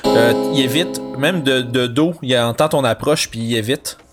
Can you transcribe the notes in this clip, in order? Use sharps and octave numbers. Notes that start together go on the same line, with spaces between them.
C#3 G#3 C4 E4